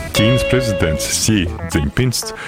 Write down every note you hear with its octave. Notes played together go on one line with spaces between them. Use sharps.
C#5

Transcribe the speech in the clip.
Ķīnas prezidents Xi Jinpings